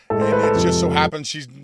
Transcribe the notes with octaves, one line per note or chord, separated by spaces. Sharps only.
A2 G#3 A4
C5
B4
A4
F2 C3 F3 G#3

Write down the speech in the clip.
And it just so happens she's